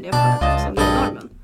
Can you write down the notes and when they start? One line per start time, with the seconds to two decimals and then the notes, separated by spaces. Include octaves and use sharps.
0.12 B2 D4 A5
0.41 C#2 F4 D#5 A5
0.77 A#1 G2 C4 G#4 A4 B4 D#5